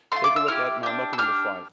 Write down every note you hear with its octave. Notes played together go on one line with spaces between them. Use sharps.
A3 D4 F4 C6
D6
E6
A3 E4 G4 F6
D4 G4
E6
D4 G4 F6